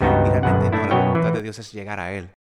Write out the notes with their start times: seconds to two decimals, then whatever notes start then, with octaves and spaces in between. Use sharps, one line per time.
0.01 C#2 G2 B3 D#4 F#4 G5
0.43 G1 F#2 B2 F#5
0.72 A3 D4 E4
0.91 F#2 B2 F#4 B4 C#5 G5
1.15 E3